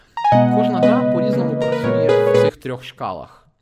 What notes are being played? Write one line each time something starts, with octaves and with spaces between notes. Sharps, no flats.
A#5
G#5
B2 G#3 B3 D#5 F#5
C#3 G#3 B3 B4 D#5
C#3 E3 A#3
A#4
B4
A#2 G#3 B3 A#4 C#5
G#4 B4
C#5
A#2 G#3 B3 G#4 B4